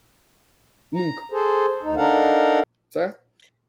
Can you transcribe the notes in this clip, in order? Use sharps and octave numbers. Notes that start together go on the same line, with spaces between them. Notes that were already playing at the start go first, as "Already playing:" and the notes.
A#5
G#4 A4 C5
D2 D#4
D4 D#4 A4 A#4 F5 F#5